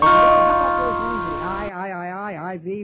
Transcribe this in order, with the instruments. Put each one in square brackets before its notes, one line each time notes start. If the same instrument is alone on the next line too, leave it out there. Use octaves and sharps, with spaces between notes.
[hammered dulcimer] D#4 F4 [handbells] C#6